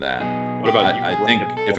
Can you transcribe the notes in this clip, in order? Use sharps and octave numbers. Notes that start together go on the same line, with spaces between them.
B2 F#3 B3 D#4 G#4
G4
G#4
A4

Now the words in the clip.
that. What about you? I, I think if